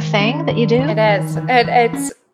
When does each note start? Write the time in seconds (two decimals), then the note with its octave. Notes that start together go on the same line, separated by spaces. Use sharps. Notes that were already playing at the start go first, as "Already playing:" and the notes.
Already playing: D#3 G#3
0.20 C#4
0.50 D#3
0.78 D#3
1.07 E3
1.35 E3
1.64 E3
1.93 C#4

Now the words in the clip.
thing that you do? It is. It, it's